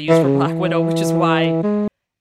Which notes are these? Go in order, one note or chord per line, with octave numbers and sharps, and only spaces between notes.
E3
C#3
E3
G#3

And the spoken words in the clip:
used for Black Widow, which is why